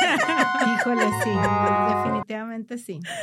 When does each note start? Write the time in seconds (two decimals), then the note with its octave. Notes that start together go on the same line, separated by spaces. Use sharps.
0.23 F#5 C6
0.96 F#4 C6
1.12 A2 A#5
1.34 G2 G#3
1.61 F#4
2.06 C#3 C5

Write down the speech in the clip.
Híjole, sí, definitivamente sí.